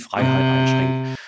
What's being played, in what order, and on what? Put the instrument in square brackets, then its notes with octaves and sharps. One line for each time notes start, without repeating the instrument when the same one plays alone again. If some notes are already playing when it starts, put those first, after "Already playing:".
[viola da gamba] C3